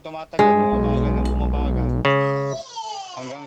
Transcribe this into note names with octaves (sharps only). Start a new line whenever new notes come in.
G2 G#3
B1
C#3